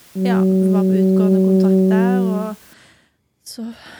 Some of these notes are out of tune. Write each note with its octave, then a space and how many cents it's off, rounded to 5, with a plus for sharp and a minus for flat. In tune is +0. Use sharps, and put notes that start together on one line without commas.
F#3 +35